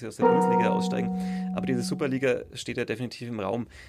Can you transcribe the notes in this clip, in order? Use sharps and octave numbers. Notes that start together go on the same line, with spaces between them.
F#3 B3 A#4